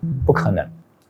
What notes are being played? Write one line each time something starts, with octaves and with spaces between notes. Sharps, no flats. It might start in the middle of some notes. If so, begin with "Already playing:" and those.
E3
C3
E2
E3